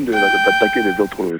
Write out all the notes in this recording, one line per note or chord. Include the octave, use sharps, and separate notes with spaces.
G5